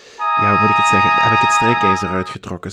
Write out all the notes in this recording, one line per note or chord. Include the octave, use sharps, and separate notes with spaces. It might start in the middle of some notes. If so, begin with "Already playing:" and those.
E5 G#5 A#5 D#6